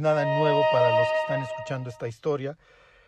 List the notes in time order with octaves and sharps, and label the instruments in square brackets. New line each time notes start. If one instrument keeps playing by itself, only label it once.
[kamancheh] D#5 A#5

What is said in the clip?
nada nuevo para los que están escuchando esta historia.